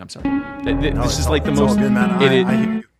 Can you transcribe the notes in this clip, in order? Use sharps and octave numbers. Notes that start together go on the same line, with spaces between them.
C#4
E1
D#2
G#3
G#3
F#3
A3